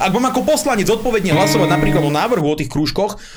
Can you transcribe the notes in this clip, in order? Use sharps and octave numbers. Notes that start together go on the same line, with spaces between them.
D3 D#4